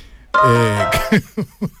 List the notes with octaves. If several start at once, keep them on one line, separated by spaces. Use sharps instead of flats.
D5 D#5 C6 F6
D#4
F3 E5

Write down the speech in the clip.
eh,